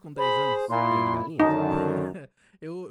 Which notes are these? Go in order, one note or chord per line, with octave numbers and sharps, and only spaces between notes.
G#4 C5 B5
A#2 E4 C6
F#2 D3 D#3 D#4 A5